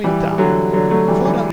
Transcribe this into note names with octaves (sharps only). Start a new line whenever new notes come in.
E3 G3
D3 F#3
D3 F#3
F#3 A3
E3 G3
E3 G3